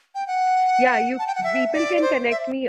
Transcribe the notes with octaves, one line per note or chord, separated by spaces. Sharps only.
G5
F#5
A5
G5
F#5
E5
D5
D5
C5
E5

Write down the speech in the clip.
yeah you people can connect me